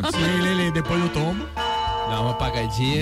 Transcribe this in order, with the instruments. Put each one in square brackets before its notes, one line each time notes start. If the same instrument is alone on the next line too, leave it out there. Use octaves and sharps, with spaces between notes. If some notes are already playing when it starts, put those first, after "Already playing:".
[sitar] D4 G4 C5
A2
[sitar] C3 A#3 [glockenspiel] A5 E6 F#7